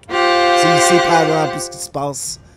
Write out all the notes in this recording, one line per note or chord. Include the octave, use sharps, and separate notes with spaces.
F4 G4 C5 F5 F#5